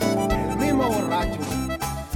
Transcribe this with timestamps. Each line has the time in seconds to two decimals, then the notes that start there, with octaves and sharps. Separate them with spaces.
0.01 A2 G3 D4 E5
0.17 G5
0.32 A5
0.48 A5
0.62 A2 G3 D4 G5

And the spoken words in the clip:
El mismo borracho.